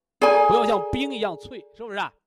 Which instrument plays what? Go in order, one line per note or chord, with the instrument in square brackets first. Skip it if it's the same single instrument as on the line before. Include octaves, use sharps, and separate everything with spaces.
[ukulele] G#4 G#5 [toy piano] A4 D5 A#5